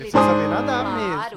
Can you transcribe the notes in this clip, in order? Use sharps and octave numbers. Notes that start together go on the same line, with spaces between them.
G#2 D4 C5 G#5 D#6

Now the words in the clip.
precisa saber nadar claro,